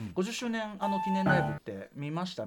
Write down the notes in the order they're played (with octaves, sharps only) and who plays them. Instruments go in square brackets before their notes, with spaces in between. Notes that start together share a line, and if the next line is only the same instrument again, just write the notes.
[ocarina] A5
[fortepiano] D2 F#6 [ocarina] G5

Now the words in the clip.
うん。うん。50周年あの記念ライブって見ました？